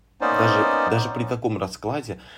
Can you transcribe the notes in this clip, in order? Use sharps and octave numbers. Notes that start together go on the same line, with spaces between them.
A#3 B3 C#4 D#4 C5 D5